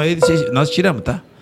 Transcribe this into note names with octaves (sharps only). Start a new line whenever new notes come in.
B4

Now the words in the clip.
eles, nós tiramos, tá?